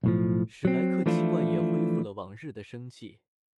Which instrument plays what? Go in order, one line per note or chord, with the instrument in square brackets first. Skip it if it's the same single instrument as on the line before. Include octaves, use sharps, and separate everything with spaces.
[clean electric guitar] B1 A2 F3
F#3 C4
E3 F3 A3 D4 E4 F4